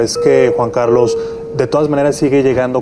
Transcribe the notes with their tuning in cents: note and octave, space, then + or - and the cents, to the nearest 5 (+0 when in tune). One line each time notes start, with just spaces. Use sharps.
A#4 +40
A#4 -35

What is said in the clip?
es que Juan Carlos, de todas maneras sigue llegando